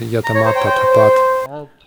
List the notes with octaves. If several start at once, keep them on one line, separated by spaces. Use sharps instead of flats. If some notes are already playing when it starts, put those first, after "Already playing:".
A#5
C#5
C5
G5
C5